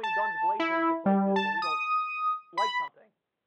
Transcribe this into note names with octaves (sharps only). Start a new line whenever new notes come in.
A5
E4
G3
A5
D#6
B5